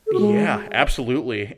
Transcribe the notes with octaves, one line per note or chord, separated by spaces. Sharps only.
A4
F#4
G#3